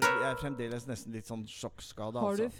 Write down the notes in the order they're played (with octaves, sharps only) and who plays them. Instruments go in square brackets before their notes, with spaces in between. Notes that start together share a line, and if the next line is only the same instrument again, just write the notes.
[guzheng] A#4 B4 C#5 E5